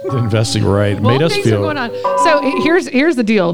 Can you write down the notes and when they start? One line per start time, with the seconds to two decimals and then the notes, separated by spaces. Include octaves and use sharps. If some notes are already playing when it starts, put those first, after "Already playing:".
Already playing: C#5
0.09 C#4 C#6 E6
0.26 C#4
0.43 C#4
0.58 B4
0.75 C#5
0.91 D4
1.07 D4
1.23 G4
1.40 B4
1.56 E4
1.72 E4
1.89 B4
2.04 C#5 B5 D6
2.20 C#4
2.37 C#4
2.53 F#4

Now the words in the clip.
The investigate right Well, made us feel going on. So i- here's here's the deal.